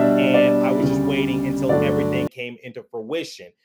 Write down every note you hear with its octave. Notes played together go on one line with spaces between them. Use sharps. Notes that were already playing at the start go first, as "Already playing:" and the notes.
Already playing: B2 G3 D4 E5
D5
D2 C#3 G3
G2 D3 F#3 A3 D4 D5